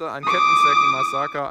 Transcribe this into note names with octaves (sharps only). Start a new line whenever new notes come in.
D6 D#6